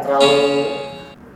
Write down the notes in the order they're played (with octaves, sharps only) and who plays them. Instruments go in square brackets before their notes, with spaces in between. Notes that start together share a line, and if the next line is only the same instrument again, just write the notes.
[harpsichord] C#3 C#4 F4